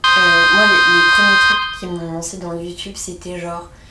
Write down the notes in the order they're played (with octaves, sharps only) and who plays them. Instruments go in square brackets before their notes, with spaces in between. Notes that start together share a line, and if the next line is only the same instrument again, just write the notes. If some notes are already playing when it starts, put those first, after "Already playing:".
[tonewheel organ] C6 D#6 G6